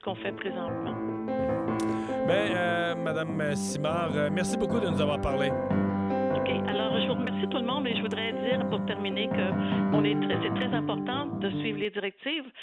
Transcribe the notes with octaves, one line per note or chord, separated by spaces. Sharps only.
A2
A3
C4
A1
A2
A3
C4
A1
A2
A3
C4
A1
A2
A3
C4
A1
G2
G3
C4
G1
G2
G3
C4
G1
G2
G3
C4
G1
G2
G3
C4
G1
G3
C4
G2
G2
G3
C4
G2
G2
G3
C4
G2
G2
G3
C4
G2
G2
G2
D3
G3
A1
G2
D3
G3
A1
G2
D3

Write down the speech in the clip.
qu'on fait présentement. Ben, euh, Madame Simard, euh, merci beaucoup de nous avoir parlé. OK. Alors, je vous remercie tout le monde et je voudrais dire pour terminer que on est très- c'est très important de suivre les directives